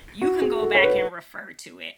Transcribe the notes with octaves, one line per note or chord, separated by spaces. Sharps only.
F#4
G#4
A4
C#5
B4